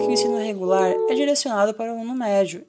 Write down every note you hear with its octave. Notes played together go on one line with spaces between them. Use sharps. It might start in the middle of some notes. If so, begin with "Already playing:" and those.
Already playing: B2 A3 D4 G#4 B4
F#4 A4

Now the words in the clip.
que o ensino regular é direcionado para o aluno médio